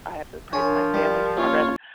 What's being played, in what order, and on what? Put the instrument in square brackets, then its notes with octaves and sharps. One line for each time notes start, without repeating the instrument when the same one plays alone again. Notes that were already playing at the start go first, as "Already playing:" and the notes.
[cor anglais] F3 [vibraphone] D4 A#4 [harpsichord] C#5 G#5
[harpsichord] G3 [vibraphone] A#4
[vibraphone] A#3 C#4 F5 [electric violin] F4 C#5